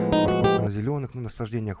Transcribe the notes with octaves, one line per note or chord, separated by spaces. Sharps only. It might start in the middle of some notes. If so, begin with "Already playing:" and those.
Already playing: A2 F3 G#3 B3
D#4
F#4
G4